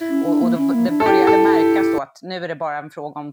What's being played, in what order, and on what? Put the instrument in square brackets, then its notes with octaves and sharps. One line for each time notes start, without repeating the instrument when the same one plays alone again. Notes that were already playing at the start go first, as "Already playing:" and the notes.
Already playing: [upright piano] E4
[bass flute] C#4
D4
A#3
C#4
A#3
D4
[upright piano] A4
[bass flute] E4 [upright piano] G4
[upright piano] A4